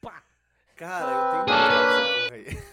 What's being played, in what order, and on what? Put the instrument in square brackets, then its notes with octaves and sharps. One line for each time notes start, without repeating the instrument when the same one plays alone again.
[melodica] C4 B4
[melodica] A#3 C#4 D4 [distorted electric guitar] G#4 A4
[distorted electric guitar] B4